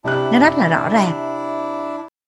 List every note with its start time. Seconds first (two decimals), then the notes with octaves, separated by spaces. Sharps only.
0.04 C3 D4 E4 G4 F#6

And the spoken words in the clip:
Nó rất là rõ ràng